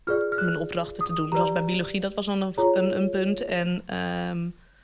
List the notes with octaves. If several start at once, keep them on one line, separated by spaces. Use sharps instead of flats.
F4 G#4 B4 D5 F6
F6
F#6
D#6
G4 B4 D5 A#5
F4 G#4 C#5 A#5